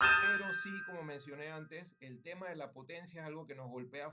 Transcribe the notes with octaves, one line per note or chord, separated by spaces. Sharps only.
D#6 F6 G6 A6 D#7 E7